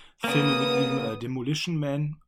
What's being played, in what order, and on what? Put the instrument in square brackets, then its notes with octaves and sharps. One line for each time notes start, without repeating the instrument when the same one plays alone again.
[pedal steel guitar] C#3 A#3 [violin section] B3 D#6